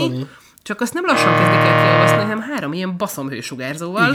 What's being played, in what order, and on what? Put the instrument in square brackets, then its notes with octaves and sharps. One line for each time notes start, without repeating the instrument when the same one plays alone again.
[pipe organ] A#2 D#3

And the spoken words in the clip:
Olvasztani. Csak azt nem lassan kezdik el kiolvasztani, hanem három ilyen baszomhősugárzóval.